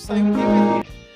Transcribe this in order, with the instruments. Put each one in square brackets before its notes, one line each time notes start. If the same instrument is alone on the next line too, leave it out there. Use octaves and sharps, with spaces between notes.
[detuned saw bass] G#3
[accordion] A#2 A#3 D#4 [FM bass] C4